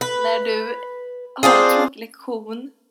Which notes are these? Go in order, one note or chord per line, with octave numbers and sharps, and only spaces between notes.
B4
C4 D4 F4 G#4